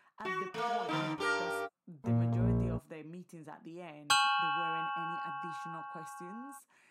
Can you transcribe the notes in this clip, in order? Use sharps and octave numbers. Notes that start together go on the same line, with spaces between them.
F#4
A3 A#3
D3 A#3 D#4
G2 G4 A#4
A#2
A#1
G#5 C#6 F6 G6 E7 F#7